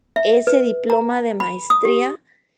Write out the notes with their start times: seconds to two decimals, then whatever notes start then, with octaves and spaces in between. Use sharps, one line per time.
0.16 E5
0.47 B4
0.90 A#5
1.40 B5
1.70 D#6
1.85 G4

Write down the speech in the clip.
ese diploma de maestría